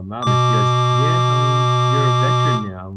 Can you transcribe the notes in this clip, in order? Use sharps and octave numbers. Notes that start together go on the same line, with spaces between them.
B2 D6